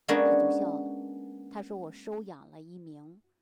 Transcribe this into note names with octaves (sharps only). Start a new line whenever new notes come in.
G#3 A#3 B3 C#4 D4 F#4